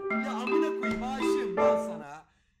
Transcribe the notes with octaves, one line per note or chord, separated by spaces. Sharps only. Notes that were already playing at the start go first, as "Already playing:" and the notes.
Already playing: G4
A3
E4 G4
A3
E4 G4
A3 A4 D5